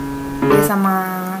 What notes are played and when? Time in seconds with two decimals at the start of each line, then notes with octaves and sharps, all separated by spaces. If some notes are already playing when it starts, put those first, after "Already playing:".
Already playing: C#3
0.42 C#3
0.50 D3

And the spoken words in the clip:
Dia sama